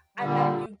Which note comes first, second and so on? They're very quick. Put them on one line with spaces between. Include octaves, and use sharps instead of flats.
G3 D3 A#2